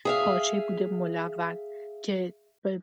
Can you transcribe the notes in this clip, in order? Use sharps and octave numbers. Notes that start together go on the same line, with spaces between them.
G#4 E5 F5